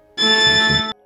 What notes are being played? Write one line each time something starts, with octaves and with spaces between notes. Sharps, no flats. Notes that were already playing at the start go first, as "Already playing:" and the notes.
A3 A6